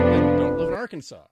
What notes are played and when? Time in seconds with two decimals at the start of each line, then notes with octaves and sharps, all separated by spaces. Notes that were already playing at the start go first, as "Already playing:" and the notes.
Already playing: F2 C3 F3 B3 D4 B4